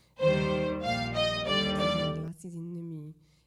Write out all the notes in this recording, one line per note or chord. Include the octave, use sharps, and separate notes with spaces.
D#2 D#3 G3 C5
A#1 A#2 G3 F5
D#5
D#2 D3 G3 D5
D5